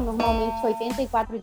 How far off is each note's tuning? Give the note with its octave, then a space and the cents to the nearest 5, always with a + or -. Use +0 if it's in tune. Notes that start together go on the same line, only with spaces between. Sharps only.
A3 +45